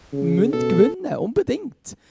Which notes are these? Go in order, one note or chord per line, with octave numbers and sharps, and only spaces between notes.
C#3
B2 A4